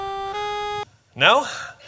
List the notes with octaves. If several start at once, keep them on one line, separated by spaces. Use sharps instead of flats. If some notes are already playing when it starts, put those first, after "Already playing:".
Already playing: G4
G#4